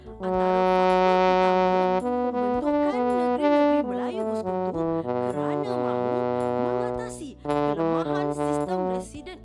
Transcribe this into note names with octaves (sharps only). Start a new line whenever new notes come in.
F#3
B3
B3
D4
B3
D4
B3
A3
F#3
E3
B2
D3
B2
D3
E3
D3
D3
F#3